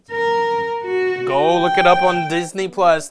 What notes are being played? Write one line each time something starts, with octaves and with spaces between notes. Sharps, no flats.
A#4
F#4
G5